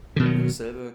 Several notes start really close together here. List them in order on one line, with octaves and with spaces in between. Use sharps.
D3 B2 D#3 F#3